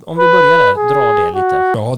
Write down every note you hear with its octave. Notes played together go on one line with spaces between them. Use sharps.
B4
G#4
F#4